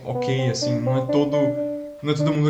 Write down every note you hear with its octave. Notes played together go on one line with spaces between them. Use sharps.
B3
C4
D4
C4
D4
D4
D4
D4